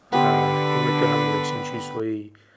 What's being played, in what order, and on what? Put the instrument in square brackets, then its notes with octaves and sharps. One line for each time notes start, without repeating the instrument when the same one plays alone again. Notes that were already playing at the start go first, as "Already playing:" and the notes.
[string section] D3 [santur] B3 G4 C6 [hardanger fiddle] B4